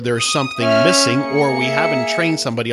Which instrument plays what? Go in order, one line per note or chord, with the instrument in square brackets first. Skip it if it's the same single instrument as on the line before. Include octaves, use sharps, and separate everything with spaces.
[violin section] D#6
[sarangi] C#4 [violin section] E5 F6
[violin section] A#3 G#4 C#7
[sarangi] E5